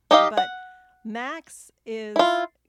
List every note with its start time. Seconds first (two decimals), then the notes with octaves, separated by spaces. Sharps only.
0.11 D#4 G4 D#5 F5
0.37 F#5
2.16 E4 F4